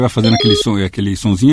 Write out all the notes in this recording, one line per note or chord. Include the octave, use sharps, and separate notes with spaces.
C5
F5
G#4